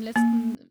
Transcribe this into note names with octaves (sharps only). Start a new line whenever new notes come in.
A#3